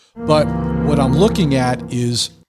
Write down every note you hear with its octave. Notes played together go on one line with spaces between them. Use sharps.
C#2 G#2 C3 E3 F3 A#3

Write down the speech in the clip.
But what I'm looking at is